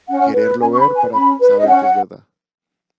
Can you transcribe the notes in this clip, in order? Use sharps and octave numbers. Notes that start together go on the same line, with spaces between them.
C#4 F#5
B4
C#4 G#5
C#6
B5
B4
G#5
C#4 B5
B4
D#5
C#4 F#5